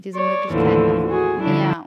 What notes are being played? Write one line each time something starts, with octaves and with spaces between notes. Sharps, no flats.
C#5 D5
D#2 A2 D3 E3 F3
F#4 G#4
D3 F3 G3 C#4 D4 E4